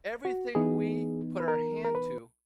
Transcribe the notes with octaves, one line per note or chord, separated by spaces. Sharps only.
F#4
E3 B3 D#4 G#4
B4
A#4
A#4
B4